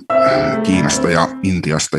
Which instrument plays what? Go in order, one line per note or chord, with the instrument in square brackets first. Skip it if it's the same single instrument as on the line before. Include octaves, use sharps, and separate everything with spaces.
[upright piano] C4 E5 E6
C3
A3
D2
C4